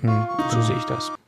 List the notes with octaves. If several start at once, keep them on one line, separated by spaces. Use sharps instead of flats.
F4 C#6
C#6
D#4
E6
D6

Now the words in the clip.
Mhm, so genau. sehe ich das.